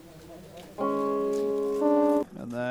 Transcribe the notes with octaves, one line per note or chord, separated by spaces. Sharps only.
G#3 C#4
D4